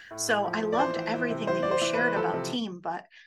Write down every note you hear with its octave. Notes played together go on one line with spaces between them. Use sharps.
A2
A2
F3
F3
D5
E3 C5
E3
E3
C3
E3 C5
E3 D5
C5
E3
E3 B4
F3 A4
C3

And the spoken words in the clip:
So I loved everything that you shared about team, but